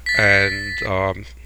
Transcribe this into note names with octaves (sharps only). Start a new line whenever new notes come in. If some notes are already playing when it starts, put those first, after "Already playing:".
A6 B6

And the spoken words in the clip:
And um,